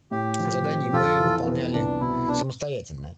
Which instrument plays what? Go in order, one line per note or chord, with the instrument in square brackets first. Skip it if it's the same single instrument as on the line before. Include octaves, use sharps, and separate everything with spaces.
[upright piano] A2 [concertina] G4
[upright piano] F3
C4
[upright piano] F2 [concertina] F4 A4
[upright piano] E3
B3
[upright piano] C2 [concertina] D4
[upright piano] B2 [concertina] E4
[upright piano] B3 [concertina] D4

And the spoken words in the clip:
заданий мы выполняли самостоятельно.